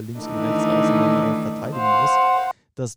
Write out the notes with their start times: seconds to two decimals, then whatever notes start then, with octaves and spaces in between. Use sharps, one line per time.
0.18 D#3 E3 A3 D4 D#4
1.74 C5 F5 F#5